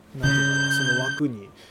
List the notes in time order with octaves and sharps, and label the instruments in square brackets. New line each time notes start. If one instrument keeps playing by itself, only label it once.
[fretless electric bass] C#3 [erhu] G6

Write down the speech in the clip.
何て言うんだろうその枠に、